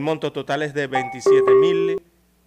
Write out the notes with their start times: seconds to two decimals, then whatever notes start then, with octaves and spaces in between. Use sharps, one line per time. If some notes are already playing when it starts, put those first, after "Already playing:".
0.95 G5
1.26 G4
1.48 G4